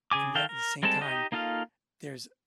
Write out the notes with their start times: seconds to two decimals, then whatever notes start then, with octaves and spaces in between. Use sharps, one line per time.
0.11 C#3 G#4 G#5 D6
0.35 D#3 A4 E5 F5 G5
0.49 A#4
0.83 G3 G#3 C4 A4 A5
1.01 D#4 G4 D#5
1.32 A#3 D#4 F4 A4 F5